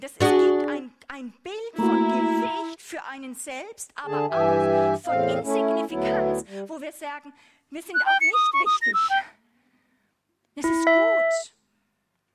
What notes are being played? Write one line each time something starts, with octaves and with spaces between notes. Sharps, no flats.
D4 F#4 G#4
A3 A#3 E4 F#4 A#5
D3 G#4 A5
G2 E3 G4 E5 G#5
E2 A2 C4 F5
A3 C#4 E4
D2 F#3 B3 E4
G3
F#6
G5
C#7
D#6
C#6
D#6
A#6
E6
G5
E4
E5